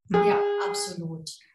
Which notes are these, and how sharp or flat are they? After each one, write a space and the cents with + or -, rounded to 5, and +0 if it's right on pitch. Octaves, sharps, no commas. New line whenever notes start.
G#4 -30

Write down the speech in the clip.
Ne? Ja, absolut.